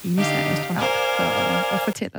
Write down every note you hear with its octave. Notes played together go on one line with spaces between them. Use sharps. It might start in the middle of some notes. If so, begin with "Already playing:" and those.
D3 D#4 G4 F5
A#4 C5 D5 F5 G#5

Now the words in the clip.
eneste astronaut, for at, at fortælle